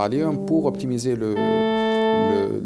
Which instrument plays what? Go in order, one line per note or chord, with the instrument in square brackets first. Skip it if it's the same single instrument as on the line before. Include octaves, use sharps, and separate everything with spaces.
[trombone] G3
[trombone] A3 [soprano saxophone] A4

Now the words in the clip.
عليهم بور اوبتيميزي لو